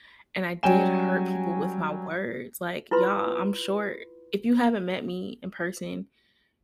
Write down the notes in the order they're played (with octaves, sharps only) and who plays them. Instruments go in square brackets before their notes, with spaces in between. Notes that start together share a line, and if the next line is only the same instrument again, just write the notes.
[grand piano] F#3 G3 C#4 G5 G#5 E7
[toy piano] E4 F4 B4 B5 C6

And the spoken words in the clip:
and I did hurt people with my words. Like, y'all, I'm short. If you haven't met me in person,